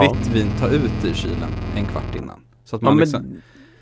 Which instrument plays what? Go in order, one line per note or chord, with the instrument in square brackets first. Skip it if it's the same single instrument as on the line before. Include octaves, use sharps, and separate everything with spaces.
[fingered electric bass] E1 G#2 B2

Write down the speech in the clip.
Vitt vin, ta ut i kylen en kvart innan. Så att Ja, man men liksom,